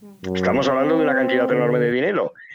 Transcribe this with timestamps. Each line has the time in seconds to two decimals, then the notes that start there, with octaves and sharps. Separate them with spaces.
0.23 F#2
0.62 C4
1.51 D3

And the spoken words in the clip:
Estamos hablando de una cantidad enorme de dinero